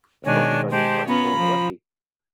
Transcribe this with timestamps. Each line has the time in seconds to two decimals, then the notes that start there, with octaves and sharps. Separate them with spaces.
0.24 B2 D#3 G#3 D4 C#5 G#5
0.70 G#3 G4 G#4 C5 A5
1.07 B3 C#4 F4 A#5 B5
1.37 F3